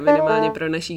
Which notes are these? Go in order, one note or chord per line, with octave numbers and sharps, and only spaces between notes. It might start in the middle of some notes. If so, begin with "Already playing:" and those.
D4
D#4
A3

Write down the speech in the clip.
minimálně pro naší